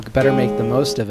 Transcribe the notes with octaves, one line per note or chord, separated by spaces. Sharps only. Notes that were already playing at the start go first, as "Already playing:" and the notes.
D#2 G#3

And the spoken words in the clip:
Better make the most of